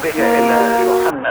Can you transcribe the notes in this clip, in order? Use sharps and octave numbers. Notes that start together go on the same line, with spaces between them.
D#4
A#3 E4
F4
G4
F#4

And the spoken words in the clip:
بها إلى يوحنا